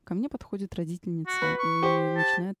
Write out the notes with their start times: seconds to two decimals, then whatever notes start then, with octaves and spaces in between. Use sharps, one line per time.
1.27 F#4
1.42 B4
1.59 C#6
1.83 G4 C5
2.17 A5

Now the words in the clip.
Ко мне подходит родительница и начинает